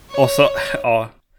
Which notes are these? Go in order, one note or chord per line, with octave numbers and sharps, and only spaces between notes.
C#5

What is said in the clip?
Och så, ja.